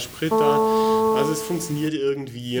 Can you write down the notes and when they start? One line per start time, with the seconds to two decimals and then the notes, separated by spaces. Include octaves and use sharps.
0.32 A3